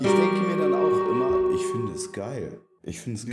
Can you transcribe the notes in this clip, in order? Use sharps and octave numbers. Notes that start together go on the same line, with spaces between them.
G3 F#4 A#4